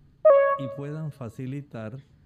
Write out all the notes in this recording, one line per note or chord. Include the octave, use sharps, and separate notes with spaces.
D#5
C#5